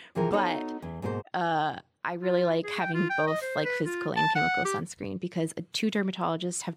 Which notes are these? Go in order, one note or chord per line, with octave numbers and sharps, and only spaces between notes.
C3 E3 F3 G#4 A#4
B3 D#4 F#4 A4 C#5
E2
G#2 B2 A#3 A#4 C5
F4
G#4
G5
F4
G5
D#5
C5
B4
F4
A5
F#5
G4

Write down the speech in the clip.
But uh, I really like having both like physical and chemical sunscreen because two dermatologists have